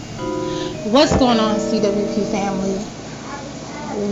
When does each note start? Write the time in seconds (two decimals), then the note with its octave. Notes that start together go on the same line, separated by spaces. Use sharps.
0.18 D#4 F4 F#4 C5 B5
0.74 D#5
1.04 A4 C5 D#5 E5 G5
1.29 G3 A#3 E4 A4 D5 D#5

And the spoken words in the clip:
What's going on, CWP family?